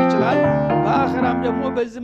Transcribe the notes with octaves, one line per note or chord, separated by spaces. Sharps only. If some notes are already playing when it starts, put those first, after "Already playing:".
Already playing: F3 C4
C3
D4
D2
D#3 F4
F2
F2
A3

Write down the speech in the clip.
ይችላል። በአኸራም ደግሞ በዚህ